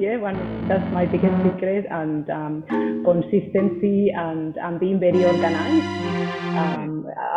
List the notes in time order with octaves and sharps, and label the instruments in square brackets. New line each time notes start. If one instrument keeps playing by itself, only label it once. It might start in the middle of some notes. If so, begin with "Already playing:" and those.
[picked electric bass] A1
F2 A2
[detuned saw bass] F#3
[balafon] A#3 D#4 E4 G#4 C5 A5
E4 F4
[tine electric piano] G2 [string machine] F4 B5
[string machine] F3 F4 G4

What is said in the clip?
Yeah, one that's my biggest secret, and um, consistency, and and being very organized. Um, mm.